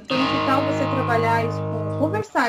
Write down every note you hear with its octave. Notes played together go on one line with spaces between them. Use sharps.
G#2 D#3